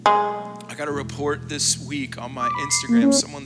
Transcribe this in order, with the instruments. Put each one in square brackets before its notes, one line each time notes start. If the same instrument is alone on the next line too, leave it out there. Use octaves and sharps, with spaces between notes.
[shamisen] G#3
[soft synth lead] D6
B5
C7
A#3
C#4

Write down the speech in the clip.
I got a report this week on my Instagram. Someone